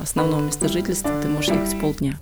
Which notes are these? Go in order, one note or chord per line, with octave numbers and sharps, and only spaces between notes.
D3 B4
G3 E4
D3 D4 D5
G3 E4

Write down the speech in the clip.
основного места жительства ты можешь ехать полдня.